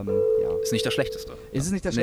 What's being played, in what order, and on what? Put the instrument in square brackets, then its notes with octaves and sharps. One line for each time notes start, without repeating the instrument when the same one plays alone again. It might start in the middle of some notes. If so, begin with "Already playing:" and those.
[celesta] A4 B4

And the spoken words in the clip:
Ähm, ja. Ist nicht das Schlechteste. Es ist nicht das Nee.